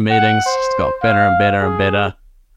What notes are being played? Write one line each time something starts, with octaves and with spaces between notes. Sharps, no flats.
F#5
C5
F5
G#4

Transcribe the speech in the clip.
meetings just got better and better and better.